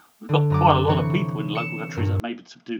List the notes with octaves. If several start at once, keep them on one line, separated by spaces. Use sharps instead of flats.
D3
F#2 A#5 D6
C3 E3 C#5 C#6
C#7 E7
G2 A#2 F6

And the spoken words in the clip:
we've got quite a lot of people in local countries that are able to do